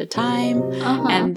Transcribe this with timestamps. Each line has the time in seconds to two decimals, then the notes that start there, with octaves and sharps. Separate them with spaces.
0.14 C3 F#3 C4 C5
0.29 C5
0.43 D#5
0.56 C3 F#3 C4
0.97 D#3 A#3 C#4 A#5